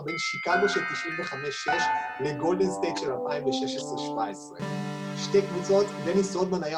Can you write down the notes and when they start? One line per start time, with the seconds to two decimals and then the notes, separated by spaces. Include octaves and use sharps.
0.08 E6 C7 C#7
0.50 F5 F#6 G6 D#7
0.73 D#6 E6 A#6
1.10 G6 A6 D#7
1.68 F#5 A5
2.19 D4
2.61 G2
3.08 B3
3.41 C4
3.73 D3
4.60 D3 G3